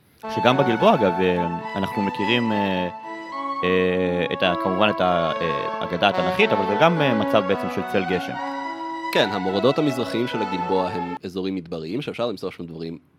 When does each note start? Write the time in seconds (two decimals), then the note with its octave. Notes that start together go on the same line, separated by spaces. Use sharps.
0.24 A3 A5
0.52 F#3 F#5
0.79 A3 A5
1.07 A5
1.36 A3
1.63 B5
1.92 B3 A5
2.19 C#4 B5
2.48 A3 A5
2.76 A3
3.04 E4 B5
3.32 C#4 C#6
3.60 B3
3.88 C#4
4.17 C#5
4.44 E4
5.01 C#5
5.29 A3
5.85 E4
6.12 F#3 F#4
6.40 A3 A4
6.69 B4
6.96 C#4
7.25 C#5
7.52 B3 E5
7.81 F#3 F#5
8.08 C#4
8.37 C#4 B5
8.65 E4
8.93 B5
9.21 F#5
9.49 E4 E5
9.77 C#4
10.06 B4
10.33 B3 A4
10.61 F#3 A4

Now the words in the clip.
שגם בגלבוע, אגב, אה, אנחנו מכירים אה, את ה, כמובן את האגדה התנ"כית, אבל זה גם מצב בעצם של צל גשם. כן, המורדות המזרחיים של הגלבוע הם אזורים מדבריים, שאפשר למצוא שם דברים